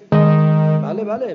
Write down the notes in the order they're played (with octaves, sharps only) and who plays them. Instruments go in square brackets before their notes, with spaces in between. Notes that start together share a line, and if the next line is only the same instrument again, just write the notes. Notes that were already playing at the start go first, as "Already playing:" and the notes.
[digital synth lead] D#3 [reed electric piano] G#3 D#5